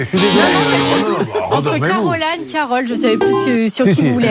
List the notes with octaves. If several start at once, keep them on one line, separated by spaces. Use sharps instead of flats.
C#4 A#4
A#3 D4 E4
D#6
B2 E4 G4
G#5 C6